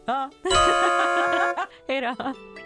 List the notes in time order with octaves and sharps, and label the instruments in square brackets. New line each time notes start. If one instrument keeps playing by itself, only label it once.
[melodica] F4 C#5 [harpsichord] D#5 B5